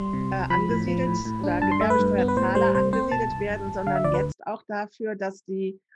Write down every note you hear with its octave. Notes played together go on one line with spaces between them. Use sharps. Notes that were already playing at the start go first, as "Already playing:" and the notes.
Already playing: G3 C6
C3
C2
F3 B5
A2
F3
A2
A2
D4
G2 A5
C6
A3 E5
B4
G2
B3
B4
A2 C5
G3 C5
C3 C5
C4 C5
B2 A5
C2
G2
A1
D3 F5
E5
D2 D5
B4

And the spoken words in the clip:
äh, angesiedelt oder Gewerbesteuerzahler angesiedelt werden, sondern jetzt auch dafür, dass die